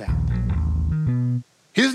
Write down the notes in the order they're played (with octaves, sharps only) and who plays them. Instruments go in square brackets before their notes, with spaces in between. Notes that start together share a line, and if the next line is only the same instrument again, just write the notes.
[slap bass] A#1 D#2
A#1 D3 F#3
A1 D#2
D#3
B2 B3